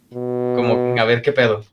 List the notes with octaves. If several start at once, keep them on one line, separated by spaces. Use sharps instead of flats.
B2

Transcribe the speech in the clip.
Como a ver qué pedo.